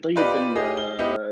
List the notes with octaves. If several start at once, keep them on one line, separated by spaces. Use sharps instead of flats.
D#4 F4 G4 B4 D5
G4 G#4 D#5
G7
B3 D#4 E4 G4